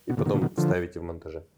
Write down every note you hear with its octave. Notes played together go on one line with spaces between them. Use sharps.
B2
A#2 D3
B2 D#3
A#2 D3
B2 D#3
D3 F3